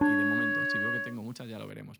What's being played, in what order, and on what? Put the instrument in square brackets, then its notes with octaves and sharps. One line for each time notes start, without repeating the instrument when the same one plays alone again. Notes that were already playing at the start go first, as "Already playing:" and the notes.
[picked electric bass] D4 [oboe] C#5